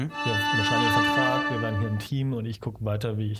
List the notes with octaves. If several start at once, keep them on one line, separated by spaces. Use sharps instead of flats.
D4 D5 A5 E6 F#6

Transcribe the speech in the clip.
Wir unterschreiben einen Vertrag, wir werden hier ein Team und ich gucke weiter, wie ich